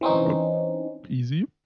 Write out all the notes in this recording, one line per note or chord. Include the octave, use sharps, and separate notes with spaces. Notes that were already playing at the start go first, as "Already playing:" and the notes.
E3 C4 C#4 D#4